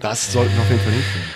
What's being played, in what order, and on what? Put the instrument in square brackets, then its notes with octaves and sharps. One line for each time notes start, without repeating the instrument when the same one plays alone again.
[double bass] G2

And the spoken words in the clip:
Das sollten wir auf jeden Fall hinkriegen.